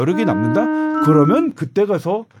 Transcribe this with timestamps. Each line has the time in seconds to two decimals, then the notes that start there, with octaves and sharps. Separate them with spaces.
0.12 D#4
0.94 D4 E6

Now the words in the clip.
개 남는다? 그러면 그때 가서